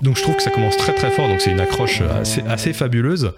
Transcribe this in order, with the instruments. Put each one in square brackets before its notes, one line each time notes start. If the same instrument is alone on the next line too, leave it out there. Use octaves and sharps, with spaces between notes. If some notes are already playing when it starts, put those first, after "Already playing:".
[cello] G4
A2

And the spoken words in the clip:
Donc je trouve que ça commence très très fort, donc c'est une accroche assez, assez fabuleuse.